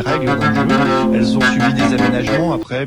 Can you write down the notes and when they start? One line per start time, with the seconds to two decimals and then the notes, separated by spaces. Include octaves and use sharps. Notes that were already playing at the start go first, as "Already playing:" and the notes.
Already playing: F#4
0.08 C3 D#4
0.27 C#3 C4
0.41 D3
0.45 A3
0.55 C#3
0.65 C3 C4
0.78 C#3
0.84 C3 F4
1.03 A3
1.22 C4
1.40 B2 A3
1.60 A#2 C4
1.78 F#2 A3
1.98 G2 C#4
2.16 E4
2.27 G#2
2.36 E4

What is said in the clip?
règles d'un jeu. Elles ont subi des aménagements après,